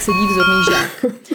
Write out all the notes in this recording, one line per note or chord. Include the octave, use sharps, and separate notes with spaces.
C#6
F6